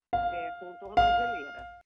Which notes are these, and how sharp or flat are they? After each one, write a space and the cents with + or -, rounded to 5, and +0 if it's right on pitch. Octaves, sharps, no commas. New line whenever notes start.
F5 +5
F5 +10